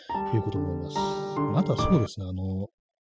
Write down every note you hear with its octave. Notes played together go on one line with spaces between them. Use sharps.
A#5
G3 A5
D3
G3 A#5
D3 C6
A1 D6